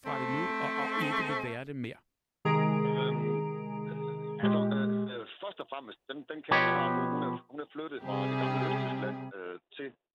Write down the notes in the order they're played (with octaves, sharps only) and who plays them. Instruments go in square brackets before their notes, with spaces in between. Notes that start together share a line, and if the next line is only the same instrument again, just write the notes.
[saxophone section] A3 C4
[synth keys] C3 D#3 G#3 G#4 A#5 D7
A#2 G#3 G4
[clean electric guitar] B2 F3 B3 G4 C#5
[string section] C3 G3 G4 G#4